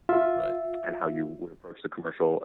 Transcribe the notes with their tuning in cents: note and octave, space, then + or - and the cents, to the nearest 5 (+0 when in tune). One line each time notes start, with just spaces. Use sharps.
F4 +10 E5 +0